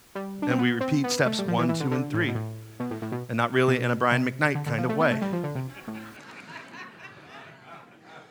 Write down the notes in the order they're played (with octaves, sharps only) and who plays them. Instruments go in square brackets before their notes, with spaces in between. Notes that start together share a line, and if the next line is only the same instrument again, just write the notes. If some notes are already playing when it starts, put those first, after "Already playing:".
[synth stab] G3
D4
C4
B3
C4
B3
A3
G3
F3
E3
E3
D3
D3
A2
B2
A2
B2
A2
A2
B2
B2
C3
D3
D3
F3
A3
B3
A3
G3
F3
D3
C3
A2